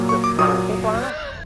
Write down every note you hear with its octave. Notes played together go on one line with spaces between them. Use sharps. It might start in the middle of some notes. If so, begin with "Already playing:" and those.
Already playing: A#2 F#3 A#3
C#6
D6
A#2 F#3 A#3 D#6